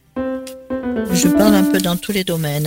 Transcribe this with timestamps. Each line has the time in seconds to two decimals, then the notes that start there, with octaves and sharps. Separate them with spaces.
0.16 C4
0.70 C4
0.83 B3
0.96 A3
1.10 B3
1.23 D4
1.35 E4
1.46 D4